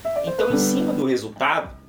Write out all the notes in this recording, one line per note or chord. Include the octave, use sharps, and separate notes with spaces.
E5
D5
C5
B4
D3 G3 B3 A4